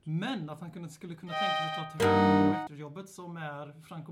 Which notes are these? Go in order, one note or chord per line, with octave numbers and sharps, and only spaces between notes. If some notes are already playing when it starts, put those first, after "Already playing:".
D#5 G5
G2 A#3 D#4 F#5